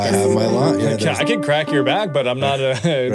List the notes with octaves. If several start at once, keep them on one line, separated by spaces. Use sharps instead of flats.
G3
F3
F3
G3
D4
D4
D4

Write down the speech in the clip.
I have my line. Yeah, I, can, I can crack your back, but I'm not a right.